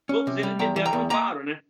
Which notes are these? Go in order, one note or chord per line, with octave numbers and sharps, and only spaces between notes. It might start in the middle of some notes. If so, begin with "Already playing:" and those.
C#4
C3
G3
E2 G5 A#5
E3
G5 A#5
E2
A#3 G5 A#5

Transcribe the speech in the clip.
Todos eles me deram um amparo, né?